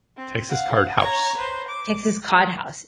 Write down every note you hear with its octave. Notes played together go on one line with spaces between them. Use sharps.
C4
F5 F#5
C#5 A#5
B4 C5
D6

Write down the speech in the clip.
Texas Card House. Texas Card House.